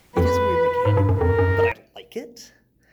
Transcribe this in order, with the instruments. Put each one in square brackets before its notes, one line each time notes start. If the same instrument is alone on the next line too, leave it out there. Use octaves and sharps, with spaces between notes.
[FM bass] F2 [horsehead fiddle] B4
[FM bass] G#2
G2
F#2
[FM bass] F2 [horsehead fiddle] A#4
[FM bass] F#2